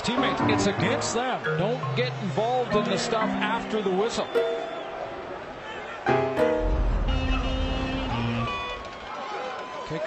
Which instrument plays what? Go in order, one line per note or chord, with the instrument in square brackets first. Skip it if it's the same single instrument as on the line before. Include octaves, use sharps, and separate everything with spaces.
[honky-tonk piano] D2 C4 C#4 G4 C#6
A1 D2 G2 A#2 G5 B5
G3
A1 D#2 A#4
[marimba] D#3 A#4 F6 F#6 G#6
C3
E3 A#3 D#5 C6
G3 C4
[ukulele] A#4 E5
[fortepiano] C3 G#4 G5
[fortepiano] D#2 [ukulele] A#4 B4 D#5
[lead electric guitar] C4
C4
A#2
B4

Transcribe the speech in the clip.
teammates, it's against them. Don't get involved in the stuff after the whistle. Take